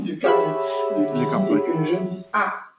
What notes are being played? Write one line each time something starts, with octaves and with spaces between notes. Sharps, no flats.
G4 G#4 C#5 E5 F#5 B5